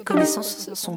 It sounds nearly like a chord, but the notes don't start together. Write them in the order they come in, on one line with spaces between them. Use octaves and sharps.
G4 D4 D#5 D#4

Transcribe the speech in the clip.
connaissances, sont